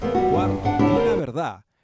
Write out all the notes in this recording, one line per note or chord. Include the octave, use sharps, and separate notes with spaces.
E2 A#3 B3
G3 F#4
G2 D4
D4 F#5
D2 D4 E4 G4 C#5
A#4 C5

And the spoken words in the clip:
Cuarto, di la verdad,